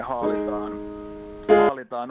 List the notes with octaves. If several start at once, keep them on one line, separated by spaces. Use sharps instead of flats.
G#3 D#4 G#4
G#3 F4 G#4